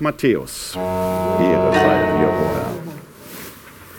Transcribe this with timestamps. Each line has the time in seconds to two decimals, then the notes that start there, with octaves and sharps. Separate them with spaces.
0.74 F#2
1.72 A3 D#4 F#5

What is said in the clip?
Matthäus. Ehre sei dir, o Herr.